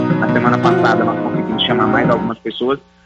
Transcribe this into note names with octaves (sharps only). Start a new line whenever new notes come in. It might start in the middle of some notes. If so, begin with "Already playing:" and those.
Already playing: B2 F#3 D#4
F#3
B2
B2
F3 F4
F#4
G#2 F4
G#2
G#2
F#3
C#2
B2 F#4
D#4
C#2
C#4
F#3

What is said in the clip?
Na semana passada nós conseguimos chamar mais algumas pessoas.